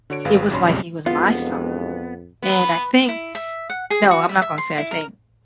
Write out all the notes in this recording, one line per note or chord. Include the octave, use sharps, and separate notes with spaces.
D3 F#4 C#5 D7
G#1 G#4 B4 F5
A#1 D#2 F#3 C#4 B5 C6
B1 F2 C#3 G3 G#3
E1 F2 B3 F4
B3
E4
E5
F#5
G#4
F#4
E5
E5
C6
E4
A#4